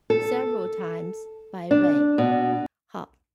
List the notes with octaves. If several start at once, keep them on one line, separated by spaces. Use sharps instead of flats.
A4
D4
B2